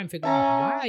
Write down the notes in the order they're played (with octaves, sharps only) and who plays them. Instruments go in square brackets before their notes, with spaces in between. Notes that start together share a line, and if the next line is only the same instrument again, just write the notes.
[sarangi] C#4 [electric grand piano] E5 A5 A#5